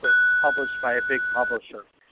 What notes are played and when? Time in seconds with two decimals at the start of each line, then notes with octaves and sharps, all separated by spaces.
0.04 F#6